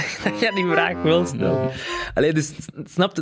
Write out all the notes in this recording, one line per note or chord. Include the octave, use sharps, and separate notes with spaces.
G#2
B5
G4
F2
C3
F4